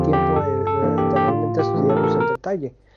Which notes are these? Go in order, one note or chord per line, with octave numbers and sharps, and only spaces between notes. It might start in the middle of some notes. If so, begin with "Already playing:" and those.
Already playing: E2 D3 F3 C4 F4 G4 A4
G4
G2 A4
A4
E3 A#3 D4
G4
G4
A2 F4
G4
E3 A3 D4
A4
A#4
A4
A#4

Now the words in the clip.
tiempo de, realmente estudiarlos en detalle.